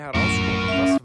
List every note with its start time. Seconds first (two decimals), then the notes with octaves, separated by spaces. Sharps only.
0.15 A#1 F#2 A2 F#4 A#4
0.68 C#4 E5